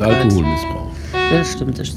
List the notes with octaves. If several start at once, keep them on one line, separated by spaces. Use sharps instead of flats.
F#4
E4
F#4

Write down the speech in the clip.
kalt. Alkoholmissbrauch. Ja, das stimmt. Das